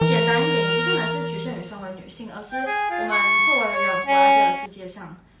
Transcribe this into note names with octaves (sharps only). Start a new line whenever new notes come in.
E3 A#4
G5
G#4
F4
C#6
C#5
C#4